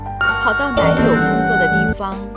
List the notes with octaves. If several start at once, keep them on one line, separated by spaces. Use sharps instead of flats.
F#4 F6
E3 C#4 E4 A4 D5 D#5
D#2 C4 A4
G3 C#4 A4 F#5
E3 A3 A4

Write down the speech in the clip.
跑到男友工作的地方